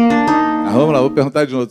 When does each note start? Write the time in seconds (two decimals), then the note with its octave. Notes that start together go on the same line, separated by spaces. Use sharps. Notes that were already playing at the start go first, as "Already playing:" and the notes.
Already playing: A#3
0.10 D4
0.27 D#4